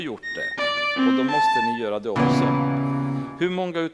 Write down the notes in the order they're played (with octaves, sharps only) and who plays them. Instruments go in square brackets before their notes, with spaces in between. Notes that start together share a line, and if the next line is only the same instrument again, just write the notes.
[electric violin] A#6
D5
C4
A5
[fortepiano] D#2 A#2 E3 [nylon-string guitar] C#3 B3